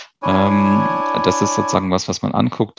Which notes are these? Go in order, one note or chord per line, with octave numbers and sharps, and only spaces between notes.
D4 E4 C#5 G#5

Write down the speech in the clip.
Ähm, das ist sozusagen was, was man anguckt.